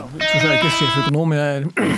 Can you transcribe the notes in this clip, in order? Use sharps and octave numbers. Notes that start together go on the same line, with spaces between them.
D#4
D#4
E4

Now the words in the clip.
Ja, først er jeg ikke sjeføkonom, jeg er